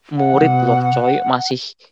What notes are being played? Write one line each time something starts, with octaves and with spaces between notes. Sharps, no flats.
F#5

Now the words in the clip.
murid loh hmm, coy masih